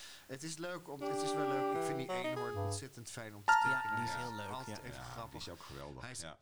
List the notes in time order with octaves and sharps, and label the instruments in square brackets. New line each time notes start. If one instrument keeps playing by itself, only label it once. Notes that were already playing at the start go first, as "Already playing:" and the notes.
[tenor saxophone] D4 [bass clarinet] G4
[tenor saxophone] E3
F#3
D#4
G#4
[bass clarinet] G2
[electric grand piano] A5 A#5 F6